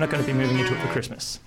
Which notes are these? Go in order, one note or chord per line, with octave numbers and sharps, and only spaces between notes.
D3
D4
C3
B3
F#3
E2